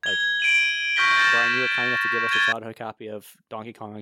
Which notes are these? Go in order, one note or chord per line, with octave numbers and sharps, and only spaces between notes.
G#6 G7
D7 D#7 F#7
C#6 F6 G6 A#6 B6 G7
A6 A#6 E7
G#6 A6 D#7 G7